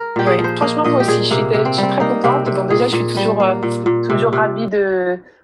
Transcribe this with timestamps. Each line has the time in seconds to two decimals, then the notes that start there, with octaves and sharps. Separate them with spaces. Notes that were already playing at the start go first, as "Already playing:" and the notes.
Already playing: A#4
0.16 A#2 G4
0.27 G#4
0.39 F3
0.44 C5
0.61 A#3 D#5
0.84 A#2 D#5
1.00 G4
1.08 A#2 G#4
1.31 C3 A#3
1.54 C3
1.65 C4
1.78 G3
1.83 C4
2.00 A#3 D#4
2.24 C3 C4
2.46 C3
2.70 A#2 G#4
2.93 A#2
3.17 G3
3.40 A#3
3.63 A#2
3.86 A#2
4.10 C3
4.33 C3